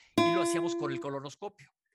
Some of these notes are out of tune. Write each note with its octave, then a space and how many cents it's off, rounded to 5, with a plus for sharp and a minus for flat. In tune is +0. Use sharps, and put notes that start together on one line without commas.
F4 -45